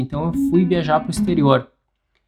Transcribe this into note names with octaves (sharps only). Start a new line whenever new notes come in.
B3
C#4
B3
B3
A3
G#3
B3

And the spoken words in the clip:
Então eu fui viajar para o exterior.